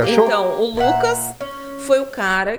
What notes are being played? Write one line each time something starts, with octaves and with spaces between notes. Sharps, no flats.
A#3 G4
A#2 E5 F#5
C#4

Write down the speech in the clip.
achou? Então, o Lucas foi o cara